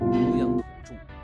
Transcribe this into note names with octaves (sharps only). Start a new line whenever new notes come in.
C2 B2 F4